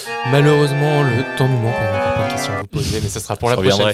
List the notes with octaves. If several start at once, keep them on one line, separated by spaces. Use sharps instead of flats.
A#3 G#5 A#5
G5 A5
E3
G5 A5
F3
C3
B2
G#3
F#3 G5 A5
B3 F#5 G#5
C#3 F5 G5
D5 E5
B3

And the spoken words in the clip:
Malheureusement, le temps nous manque. On a encore plein de questions à vous poser, mais ce sera pour la prochaine